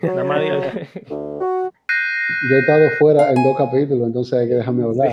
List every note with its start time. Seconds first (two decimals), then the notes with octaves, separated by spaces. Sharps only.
0.07 F#3
1.10 D2
1.41 F#4
1.89 F#6 G6 A#6 C7 D#7
3.19 F5
3.36 G#5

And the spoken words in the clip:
Nada más Yo he estado fuera en dos capítulos, entonces hay que dejarme hablar.